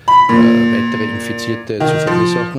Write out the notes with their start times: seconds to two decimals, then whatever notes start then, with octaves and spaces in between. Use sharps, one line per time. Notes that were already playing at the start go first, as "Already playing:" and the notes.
0.08 B5
0.29 A#2
1.80 D#3
2.07 F3